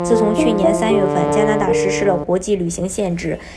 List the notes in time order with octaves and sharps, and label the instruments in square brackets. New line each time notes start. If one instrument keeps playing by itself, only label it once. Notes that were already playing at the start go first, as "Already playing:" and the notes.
Already playing: [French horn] F3
[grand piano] A4
D#4
E4
[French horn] D3 [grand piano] G4
[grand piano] A4
[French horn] D3 [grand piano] A#4